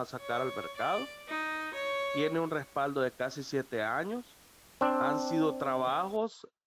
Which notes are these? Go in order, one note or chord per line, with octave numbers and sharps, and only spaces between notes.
C#5
D5
D#4
C#5
C4 D4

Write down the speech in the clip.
a sacar al mercado tiene un respaldo de casi siete años han sido trabajos